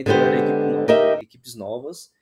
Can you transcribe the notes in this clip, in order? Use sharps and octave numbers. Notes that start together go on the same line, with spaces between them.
D3 G#3 B3 G4 C5
D#4 G4 A#4 D#5 E5